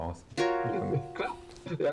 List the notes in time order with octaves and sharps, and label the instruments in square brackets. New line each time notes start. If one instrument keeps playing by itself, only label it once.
[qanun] F4 F#4 A#4 C#5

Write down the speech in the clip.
aus. klar. Ja,